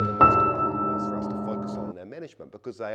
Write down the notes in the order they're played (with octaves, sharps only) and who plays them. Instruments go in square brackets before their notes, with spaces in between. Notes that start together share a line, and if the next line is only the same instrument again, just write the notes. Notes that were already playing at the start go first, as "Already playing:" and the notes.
Already playing: [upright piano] G#2 E6
E6